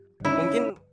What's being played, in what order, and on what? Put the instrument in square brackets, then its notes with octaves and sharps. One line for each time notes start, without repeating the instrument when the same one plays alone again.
[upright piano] C#4 D#4 [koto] E4